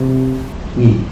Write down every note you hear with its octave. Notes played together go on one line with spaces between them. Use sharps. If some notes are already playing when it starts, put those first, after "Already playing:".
Already playing: C3